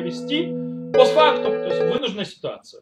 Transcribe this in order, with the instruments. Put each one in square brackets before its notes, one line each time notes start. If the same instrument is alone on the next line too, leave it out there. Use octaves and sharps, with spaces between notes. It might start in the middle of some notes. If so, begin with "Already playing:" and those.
Already playing: [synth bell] E3 B3 B4
A4 C#5
B4
A4
B4
A4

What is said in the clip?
вести постфактум, то есть вынужденная ситуация.